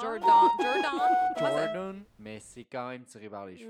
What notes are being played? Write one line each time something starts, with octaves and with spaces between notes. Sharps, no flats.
A#5
G#5
F#5
E5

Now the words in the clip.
Jordan. Jordan. Comment ça- Jordan, mais c'est quand même tiré par les cheveux.